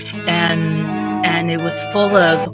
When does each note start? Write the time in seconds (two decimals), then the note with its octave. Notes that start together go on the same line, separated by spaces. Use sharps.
0.14 G#3
0.83 D#4 F#4
1.59 D5 F#5 F6
2.10 A#2 G3 B4 G5